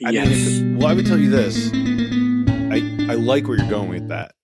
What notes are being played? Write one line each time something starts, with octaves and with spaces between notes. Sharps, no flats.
B2 G3
A3
G#3
G3
G#3
A2 A3
A#3
C4
B3
A#3
B3
A2 C#4
D4
D4
A2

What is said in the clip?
I mean, if Yes. well, I would tell you this. I I like where you're going with that.